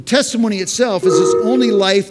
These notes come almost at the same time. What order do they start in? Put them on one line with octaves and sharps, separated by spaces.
F#4 A4 A#4 E4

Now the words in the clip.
testimony itself is its only life